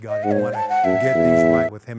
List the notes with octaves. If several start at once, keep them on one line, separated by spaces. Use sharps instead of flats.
D#5
G#2 F#5
C#5
C5
A5
F#5
F#2 E5
E2